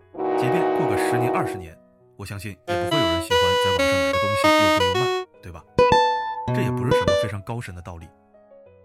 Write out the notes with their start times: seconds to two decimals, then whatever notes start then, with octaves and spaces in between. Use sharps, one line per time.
0.16 A#2 E3 D#4 E4 F#4
2.68 F3
2.91 E4
3.31 B4
3.79 C#4
4.13 C#5
4.44 D#4
4.80 B4
4.94 F#4
5.79 B4
5.92 A5
6.48 B2
6.91 B4
7.08 D5